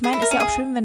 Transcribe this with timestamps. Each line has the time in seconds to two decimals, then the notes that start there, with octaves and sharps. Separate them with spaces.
0.04 G#4
0.13 E4
0.22 A#4
0.31 C#4
0.40 G#4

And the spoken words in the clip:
meine, ist ja auch schön, wenn